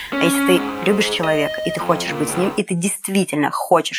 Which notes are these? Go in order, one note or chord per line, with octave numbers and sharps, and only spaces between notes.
C#4
G#2
D#5
F2
A#2
C#2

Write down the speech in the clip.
А если ты любишь человека, и ты хочешь быть с ним, и ты действительно хочешь,